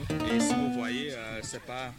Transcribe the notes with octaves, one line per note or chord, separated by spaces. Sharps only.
D#3
D#4
A#3
D4
B3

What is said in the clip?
Et si vous voyez, euh, c'est pas.